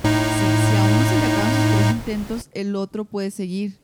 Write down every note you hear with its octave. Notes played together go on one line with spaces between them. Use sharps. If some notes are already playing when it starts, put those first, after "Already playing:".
A2 D#4